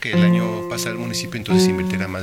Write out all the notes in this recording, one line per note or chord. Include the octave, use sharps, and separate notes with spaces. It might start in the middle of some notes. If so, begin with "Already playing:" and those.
F3
F#3